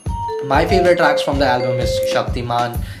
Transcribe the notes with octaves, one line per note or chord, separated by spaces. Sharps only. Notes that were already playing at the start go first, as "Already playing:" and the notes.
A#5
A4
F5
C5
C#5
C5